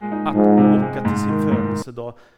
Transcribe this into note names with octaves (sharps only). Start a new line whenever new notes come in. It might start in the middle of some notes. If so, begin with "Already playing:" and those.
Already playing: A#2 G#3
D#4
G#2 F3
C3
G#3
G#2
D#3
G#2